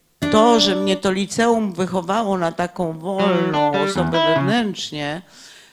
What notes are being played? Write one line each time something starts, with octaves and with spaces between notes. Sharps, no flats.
D4 D5
F#3
D4
G3
E2
E4
C#3